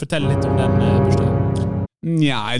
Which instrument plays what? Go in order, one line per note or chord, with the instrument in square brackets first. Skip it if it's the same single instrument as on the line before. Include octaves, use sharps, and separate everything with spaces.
[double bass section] F#1 C2 G2 A#2 C#3 E3